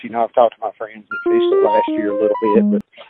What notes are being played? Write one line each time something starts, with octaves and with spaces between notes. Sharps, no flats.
F6
F4
G4
A#5
D#4
C5
B5
G#3